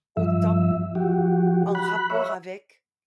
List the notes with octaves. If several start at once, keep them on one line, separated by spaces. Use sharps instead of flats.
G2 F3 E5
F3 F#4 G4
B5 F#6
C#5 E5